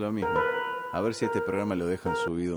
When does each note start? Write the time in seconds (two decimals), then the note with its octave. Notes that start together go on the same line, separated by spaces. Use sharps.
0.22 A#4
0.36 B4
1.23 A#4
2.06 A#4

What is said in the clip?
lo mismo. A ver si este programa lo dejan subido